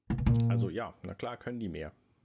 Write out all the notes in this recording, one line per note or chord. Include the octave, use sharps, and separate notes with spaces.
A#2
B2
A#2